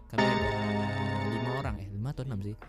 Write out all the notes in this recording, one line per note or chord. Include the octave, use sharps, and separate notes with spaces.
C3 G#3 A#5 A6 C#7